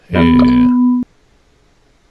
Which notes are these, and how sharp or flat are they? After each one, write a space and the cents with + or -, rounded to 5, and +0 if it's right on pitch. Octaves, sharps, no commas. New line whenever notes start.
B3 +5